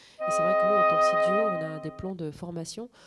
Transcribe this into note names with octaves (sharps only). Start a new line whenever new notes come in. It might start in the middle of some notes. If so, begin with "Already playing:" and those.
C4 G#4 D#5